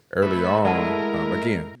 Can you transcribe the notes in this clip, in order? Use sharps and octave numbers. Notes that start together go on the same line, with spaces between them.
A3 B4 E5
G#3 A3 E4 A#4 D5 F#5 A5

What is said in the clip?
early on, um, again,